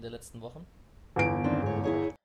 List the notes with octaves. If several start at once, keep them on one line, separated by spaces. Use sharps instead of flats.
G1 E2 D7
D#3 C4 D4
G#2 C#5
E4 G#4 C#5